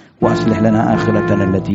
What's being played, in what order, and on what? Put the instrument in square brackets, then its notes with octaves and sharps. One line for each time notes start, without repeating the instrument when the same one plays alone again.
[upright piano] A#1 A2 E3 [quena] F4
[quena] E4
E4
[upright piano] A#1 A2 E3 [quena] F4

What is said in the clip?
وأصلح لنا آخرتنا التي